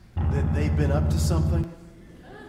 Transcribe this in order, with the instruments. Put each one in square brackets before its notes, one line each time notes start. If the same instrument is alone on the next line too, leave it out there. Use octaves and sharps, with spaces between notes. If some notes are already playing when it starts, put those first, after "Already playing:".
[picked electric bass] F1 D2